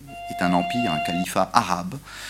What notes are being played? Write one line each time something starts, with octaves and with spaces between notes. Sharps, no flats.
F5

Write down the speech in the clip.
est un empire, un califat arabe, euh,